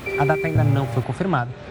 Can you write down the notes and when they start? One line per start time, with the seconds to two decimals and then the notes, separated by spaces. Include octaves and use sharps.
0.06 G4 D7
0.55 A#2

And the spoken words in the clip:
A data ainda não foi confirmada,